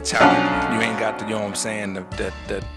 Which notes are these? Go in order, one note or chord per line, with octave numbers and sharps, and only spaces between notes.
B1 F3 C#4 D4 F5 F#5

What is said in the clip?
talent, you ain't got the, you know what I'm saying, the, the, the